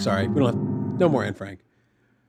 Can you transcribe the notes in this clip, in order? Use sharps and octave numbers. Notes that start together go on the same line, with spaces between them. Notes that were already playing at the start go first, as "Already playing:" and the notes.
Already playing: G2
G#2
A#2
C3
D3
B2
C3
B2
B2
A#2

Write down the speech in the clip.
Sorry, we don't have no more Anne Frank.